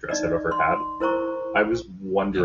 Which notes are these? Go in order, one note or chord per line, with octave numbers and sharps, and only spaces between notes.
D#4 D5 D#5
C6
E4 A#4 C5 A#5 C#6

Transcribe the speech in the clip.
dress I've ever had." I was wondering.